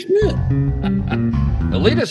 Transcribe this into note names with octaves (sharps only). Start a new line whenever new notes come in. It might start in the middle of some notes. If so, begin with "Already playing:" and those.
B1
F1
C#3
B1
G3
F#1
A#2
C#2
G#1
E2
F#2
A#2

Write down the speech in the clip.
shit. Elitist.